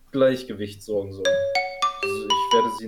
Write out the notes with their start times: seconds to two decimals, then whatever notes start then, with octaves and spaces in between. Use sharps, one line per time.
1.25 C#5
1.55 F#5
1.82 D6
2.03 G4
2.30 B5
2.51 B5